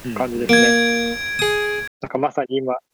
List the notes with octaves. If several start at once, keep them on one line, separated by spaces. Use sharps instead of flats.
A#3 G#6 D7
G#4 D#6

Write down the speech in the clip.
感じですね。なんかまさに今、